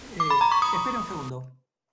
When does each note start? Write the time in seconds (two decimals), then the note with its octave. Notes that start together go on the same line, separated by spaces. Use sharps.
0.20 D6
0.30 B5
0.41 A#5
0.52 C#6
0.62 D#6